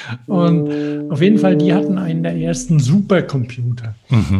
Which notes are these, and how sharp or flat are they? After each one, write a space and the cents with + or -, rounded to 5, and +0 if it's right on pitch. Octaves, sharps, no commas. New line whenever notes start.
D3 +5
D3 +20
B3 +40